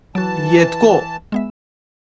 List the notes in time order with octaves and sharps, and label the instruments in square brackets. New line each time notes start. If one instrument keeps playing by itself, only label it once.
[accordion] E3 A5 [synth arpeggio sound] F#3 F#4
[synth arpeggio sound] G#3 B3 E5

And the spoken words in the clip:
je tako